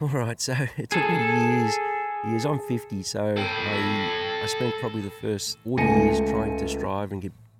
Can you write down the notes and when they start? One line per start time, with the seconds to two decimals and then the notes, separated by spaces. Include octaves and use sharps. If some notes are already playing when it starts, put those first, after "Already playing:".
0.92 G#4 A4
3.37 A4 G5
5.77 C#2 A3 G#5 A#6 C#7 D#7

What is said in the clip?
All right. So it took me years. Years. I'm 50, so I I spent probably the first 40 years trying to strive and get